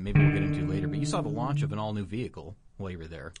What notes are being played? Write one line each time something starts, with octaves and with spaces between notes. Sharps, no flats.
D3 D#3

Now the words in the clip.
maybe we'll get into later. But you saw the launch of an all new vehicle while you were there.